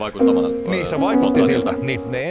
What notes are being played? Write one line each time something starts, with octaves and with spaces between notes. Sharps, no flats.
A#3 C4
C#4
B3 C#4
A#3 C4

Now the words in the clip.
vaikuttamaan. Niin, se vaikutti siltä. Niin, ne